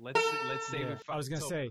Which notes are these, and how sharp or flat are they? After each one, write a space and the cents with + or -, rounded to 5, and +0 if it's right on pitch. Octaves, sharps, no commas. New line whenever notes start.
A4 +35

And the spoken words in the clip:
Let's let's save Yeah, it. For I was gonna October.